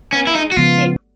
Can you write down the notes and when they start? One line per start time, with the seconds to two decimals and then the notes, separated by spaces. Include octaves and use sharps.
0.13 C#4
0.27 E4
0.35 D#4
0.52 F#4
0.56 C#3 F3 G#3 B3 F4